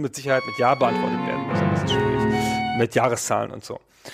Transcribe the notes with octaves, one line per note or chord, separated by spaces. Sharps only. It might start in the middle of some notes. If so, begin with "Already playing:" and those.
C#6
F#3 B3 G#4 A4
C#3 F4
G2 A#2 D3 E3 F3
D2 A2 C3 F#4 G#4 A#5
F#5